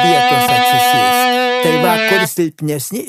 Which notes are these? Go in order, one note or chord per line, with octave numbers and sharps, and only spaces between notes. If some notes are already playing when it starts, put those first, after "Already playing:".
Already playing: B3
B3
A3